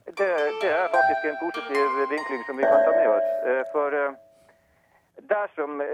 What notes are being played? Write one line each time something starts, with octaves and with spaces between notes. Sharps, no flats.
D6
A4
E4
G5
A#3
C6
A#5
D#4 C#5 D5 E5